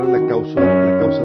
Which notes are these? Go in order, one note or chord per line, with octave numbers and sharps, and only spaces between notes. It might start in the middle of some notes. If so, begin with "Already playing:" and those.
Already playing: F#4
D#3
F#2 C#4
D#3